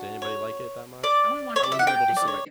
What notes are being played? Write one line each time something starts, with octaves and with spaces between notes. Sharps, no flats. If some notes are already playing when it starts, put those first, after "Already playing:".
Already playing: D4 F#4
C#5
D5
C#5
D5
E5
F#5
G5
D5
C#5